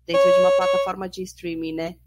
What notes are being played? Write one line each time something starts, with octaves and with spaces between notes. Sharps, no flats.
C#5
C#5